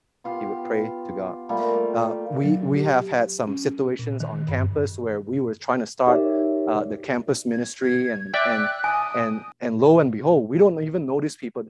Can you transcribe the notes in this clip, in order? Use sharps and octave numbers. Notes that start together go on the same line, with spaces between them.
B3 F4 G4
G3 A3 A#3 F4
F#3
G4
C#4
A#2
D#3
G2
D#4 G4 A#4 C#5 D5 E5
G#6
D5 E5 G5 F#6
G#5 D#6